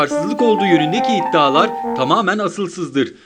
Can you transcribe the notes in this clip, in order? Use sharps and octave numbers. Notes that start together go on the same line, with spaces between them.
D4
D4 A5
G5
C4
F#5
C4 G5
A#5
A5
A#3 A#5
A#3